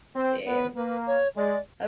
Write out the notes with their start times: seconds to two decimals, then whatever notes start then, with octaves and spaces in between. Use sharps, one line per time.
0.15 C4 C5
0.46 B3 B4
0.76 A#3 B4
1.06 C#5
1.37 G#3 D5